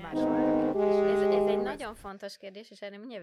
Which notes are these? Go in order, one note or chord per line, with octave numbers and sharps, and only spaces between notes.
G#2 D#3 B3 C4 D#4
G#3 G4